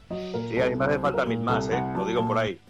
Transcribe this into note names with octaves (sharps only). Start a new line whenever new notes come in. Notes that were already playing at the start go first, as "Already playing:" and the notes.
F#3 D#5
A#2 A#4
C2 A4
C2 C5
F#3
A#4
A#2
C2 A4
C2 F#5
F#3 A5
A#2 A5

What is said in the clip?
Sí, a mí me hace falta mil más, ¿eh? Lo digo por ahí.